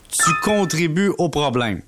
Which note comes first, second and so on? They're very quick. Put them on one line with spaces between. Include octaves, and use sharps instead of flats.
A6 E6 D#6 D#7